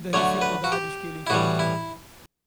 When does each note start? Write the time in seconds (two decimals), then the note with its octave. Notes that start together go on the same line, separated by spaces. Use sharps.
0.13 D3 F#3 A3 C#5
0.42 B4
0.64 F#4
0.72 G4
1.27 E4
1.30 A2 E3 G3 F#4
1.59 E4